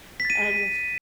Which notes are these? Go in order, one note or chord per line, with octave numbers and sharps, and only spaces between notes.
B6
A6
D#7